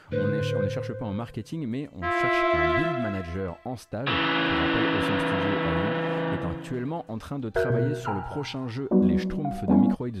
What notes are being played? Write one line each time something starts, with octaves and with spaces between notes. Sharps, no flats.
A2 D3 B4 C5
E4 F4 E5
C#3 E3
F#4 A#4 E5 F#6 G6
B2
G5 G#5 A#5 B5 E6 F6
F#3 G3 B3 D#4 F#4 B4
F5
G3 B3 C#4 E4